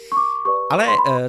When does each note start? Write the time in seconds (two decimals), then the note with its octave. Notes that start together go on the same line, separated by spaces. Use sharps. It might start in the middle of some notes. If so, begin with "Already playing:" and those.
Already playing: G4 A#4
0.12 C#6
0.17 D6
0.45 G4 B4 D5 C#6
0.88 C6
0.98 B5